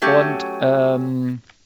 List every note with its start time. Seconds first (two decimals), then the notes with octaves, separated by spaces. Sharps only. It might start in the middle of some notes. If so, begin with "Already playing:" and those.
0.02 F#3 A3 C#4 G4